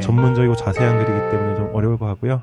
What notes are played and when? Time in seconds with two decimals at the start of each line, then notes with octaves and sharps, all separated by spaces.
0.18 C#2 A#4 G5
0.76 B1 G4 A4 C5 D#5 G5 C#7
1.56 C2 A2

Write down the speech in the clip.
전문적이고 자세한 글이기 때문에 좀 어려울 것 같고요.